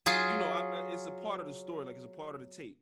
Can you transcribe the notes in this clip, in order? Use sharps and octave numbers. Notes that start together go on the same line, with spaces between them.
F#3 F4 G#4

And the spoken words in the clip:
you know, I, it's a part of the story, like it's a part of the tape.